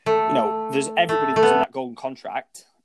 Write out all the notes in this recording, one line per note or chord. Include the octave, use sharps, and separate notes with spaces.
A3
A3
A3
B3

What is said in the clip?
you know there's everybody that was in that golden contract